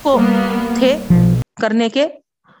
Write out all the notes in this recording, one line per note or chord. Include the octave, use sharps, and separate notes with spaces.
G3 A#3 B3
B1 F3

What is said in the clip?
کو تھے کرنے کے،